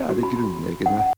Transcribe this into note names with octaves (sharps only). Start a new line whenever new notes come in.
F#4
B5
F#5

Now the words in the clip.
er det grunnleggende.